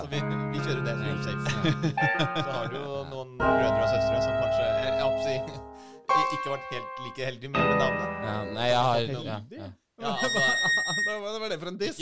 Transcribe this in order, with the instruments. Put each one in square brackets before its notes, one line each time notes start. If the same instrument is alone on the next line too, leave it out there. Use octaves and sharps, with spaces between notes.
[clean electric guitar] C#2 G#3 [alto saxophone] D#4
[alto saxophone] F3
[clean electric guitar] A#4 C#5 G5 [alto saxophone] A5
[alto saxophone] F3
[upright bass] C2 G#2 [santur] G#3 C4 A#4 [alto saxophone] E5
[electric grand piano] C5 G5 C6 C#6
[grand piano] E2 G#3 B3 [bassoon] G3 [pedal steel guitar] D#5 A5 D#6
[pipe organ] A#6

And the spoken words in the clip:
så vi, vi kjører det, så vi gjør det safe. Så har du jo noen brødre og søstre som kanskje jeg, jeg håper ikke har vært helt like heldige med, med navnet. Ja, nei, jeg har ja, altså, Hva var det for en diss?